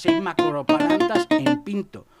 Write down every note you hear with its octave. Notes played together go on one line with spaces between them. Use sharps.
E4
F4
D#4
D4
D#4
F4
F4
D#4
D4